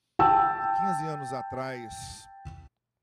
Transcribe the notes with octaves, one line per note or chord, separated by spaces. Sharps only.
G5 A5 E6